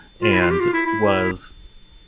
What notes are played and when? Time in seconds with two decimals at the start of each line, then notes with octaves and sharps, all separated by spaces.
0.22 F4
0.32 E4
0.41 F4
0.51 G4
0.60 F4
0.73 E4
0.86 E4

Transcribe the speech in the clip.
and was